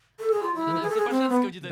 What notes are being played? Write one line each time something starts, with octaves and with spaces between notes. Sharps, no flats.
A4
G#4
F4
E4
G#4
A4
G#4
C4
B3